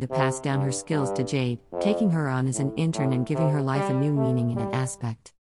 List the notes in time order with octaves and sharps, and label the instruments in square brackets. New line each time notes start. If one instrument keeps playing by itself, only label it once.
[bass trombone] C3
G2
G2
F2
A2
A2
C3
G3
A3
G3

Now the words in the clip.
to pass down her skills to Jade, taking her on as an intern and giving her life a new meaning and an aspect.